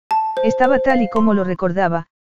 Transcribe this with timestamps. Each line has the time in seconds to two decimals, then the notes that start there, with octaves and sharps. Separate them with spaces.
0.11 A5
0.37 C5
0.64 C5
0.90 F5
1.16 C6